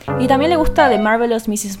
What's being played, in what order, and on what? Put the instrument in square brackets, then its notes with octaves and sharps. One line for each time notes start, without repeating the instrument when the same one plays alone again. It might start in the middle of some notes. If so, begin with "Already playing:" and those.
[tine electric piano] F#2 G3 C4 [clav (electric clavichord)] C#3 D4 [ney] B4
[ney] E5 [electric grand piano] F#5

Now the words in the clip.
y también le gusta The Marvelous Mrs.